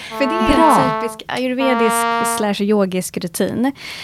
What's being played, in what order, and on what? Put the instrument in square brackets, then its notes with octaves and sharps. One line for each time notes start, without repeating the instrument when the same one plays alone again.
[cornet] A3
A#3